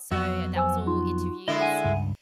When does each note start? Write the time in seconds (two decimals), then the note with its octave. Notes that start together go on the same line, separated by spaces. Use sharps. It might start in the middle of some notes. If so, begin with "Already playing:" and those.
0.11 F2 F#3 B3 F#4 E6
0.56 C5 G#5 E6
0.86 D#4 F4 C6
1.48 D3 G#3 E4 A4 A#4 D#5
1.61 E5 F#5 G#5 D#7
1.84 C#2 G2